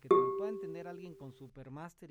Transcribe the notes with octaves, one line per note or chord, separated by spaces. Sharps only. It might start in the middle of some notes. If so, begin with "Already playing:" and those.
G4